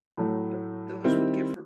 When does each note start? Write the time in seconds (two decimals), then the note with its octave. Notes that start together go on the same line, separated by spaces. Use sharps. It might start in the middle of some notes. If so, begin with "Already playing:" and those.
0.17 A2 F#3 A3
1.04 D#3 G3 C4 E4